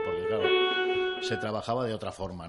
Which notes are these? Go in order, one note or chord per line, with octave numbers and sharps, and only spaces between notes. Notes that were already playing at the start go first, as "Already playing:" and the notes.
Already playing: A4
F#4
F#4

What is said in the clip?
Porque claro, se trabajaba de otra forma.